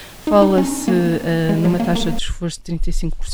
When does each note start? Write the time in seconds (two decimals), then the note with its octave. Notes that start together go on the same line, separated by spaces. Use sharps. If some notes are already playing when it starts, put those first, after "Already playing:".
0.27 D#4
0.42 D#4
0.58 C#4
0.88 A#3
1.49 G#3
1.65 F#3
1.80 A#3
1.95 A#3